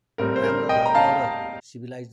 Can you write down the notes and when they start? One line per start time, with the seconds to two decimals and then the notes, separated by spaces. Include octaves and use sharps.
0.18 A2 G3 C4 A#4
0.36 C5
0.43 A#4
0.69 D#5 G5
0.86 A#5
0.95 F5 A5